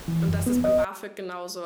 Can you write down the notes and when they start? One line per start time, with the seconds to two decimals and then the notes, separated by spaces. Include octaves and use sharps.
0.08 E3
0.28 F#2
0.46 B3
0.64 D#5